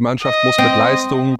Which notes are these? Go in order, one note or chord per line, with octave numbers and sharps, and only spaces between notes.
D#5
C4